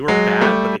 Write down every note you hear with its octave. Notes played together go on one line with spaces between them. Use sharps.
F#3 G#3
G3 A3